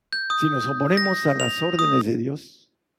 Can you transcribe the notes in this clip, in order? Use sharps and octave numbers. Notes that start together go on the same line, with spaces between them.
G6
D#6
A#6
F7
D#6